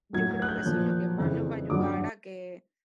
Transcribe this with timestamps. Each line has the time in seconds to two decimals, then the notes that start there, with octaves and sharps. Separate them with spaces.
0.13 A2 F#3 G#6
0.31 G#6
0.42 F#6
0.49 G6
0.66 A#2 F3
1.17 F2 C#3 E3
1.69 G2 D3 F#3 D6